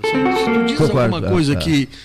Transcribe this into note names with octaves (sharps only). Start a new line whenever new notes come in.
A4
C4
F#4
A4
A#3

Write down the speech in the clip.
Assim, se tu diz Concordo, alguma coisa é, que